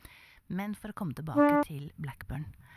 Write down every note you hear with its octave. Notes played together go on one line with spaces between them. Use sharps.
D4